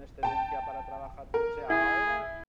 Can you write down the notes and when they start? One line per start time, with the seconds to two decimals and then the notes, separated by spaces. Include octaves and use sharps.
0.23 G5 A5
1.34 A#4
1.70 E4 G#4